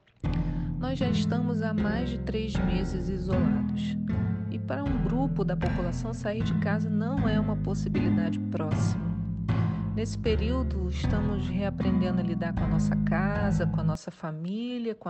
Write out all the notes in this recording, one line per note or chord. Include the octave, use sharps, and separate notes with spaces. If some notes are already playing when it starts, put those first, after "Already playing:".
F1 E2 D3
G#2 E3 A3
C2 C3 F3
E1 D2 D3 F3
E2 B2 G#3 B3
G#2 F3 A3
E1 E2 D3
F1 E2 B2 A3
G#2 E3 A3
G#1 G#2 G#3 B3
G#2 G#3 B3 D4
A1 G#2 F3
A1 G#2 E3
D2 C3 F3
F1 E2 B2 B3
B1 B2 G#3
G#1 G#2 G#3
G#1 G#2 E3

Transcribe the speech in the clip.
Nós já estamos há mais de três meses isolados. E para um grupo da população, sair de casa não é uma possibilidade próxima. Nesse período, estamos reaprendendo a lidar com a nossa casa, com a nossa família, com